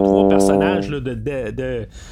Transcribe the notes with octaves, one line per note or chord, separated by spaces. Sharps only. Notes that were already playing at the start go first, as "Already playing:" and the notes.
Already playing: G2